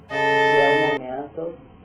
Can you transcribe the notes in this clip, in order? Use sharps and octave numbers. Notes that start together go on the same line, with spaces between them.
C#3 A4 D#5